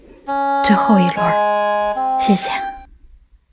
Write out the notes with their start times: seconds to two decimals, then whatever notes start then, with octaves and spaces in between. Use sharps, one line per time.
0.27 C#4
1.17 G#3 G#5
1.96 C4
2.42 G5